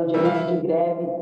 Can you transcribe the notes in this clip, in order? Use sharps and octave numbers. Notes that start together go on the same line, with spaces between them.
C3 E3 G3 E5
F5
E4 E5